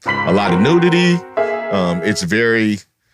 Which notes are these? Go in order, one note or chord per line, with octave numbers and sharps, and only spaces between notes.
C#2 G#2 B5 B6 F#7
C4 F#4 A#4
A#3 G#4 E5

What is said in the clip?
a lot of nudity, um it's very